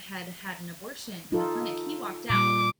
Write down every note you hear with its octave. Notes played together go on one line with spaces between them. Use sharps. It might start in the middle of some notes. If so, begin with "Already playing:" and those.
D#4 F4 A4
A#2 G3 D6